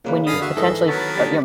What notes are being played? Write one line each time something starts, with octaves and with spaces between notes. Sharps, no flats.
A#2 C#3 A#3 B4
D3 G#4 F5 B5 D#6
F#4 E5
G#2 E3 A4 D#5
D#3 F#3 B3 A#4 C#5 F#5 A5 B5
A#2 D3 G3 G4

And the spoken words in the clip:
when you Yeah. potentially or, you know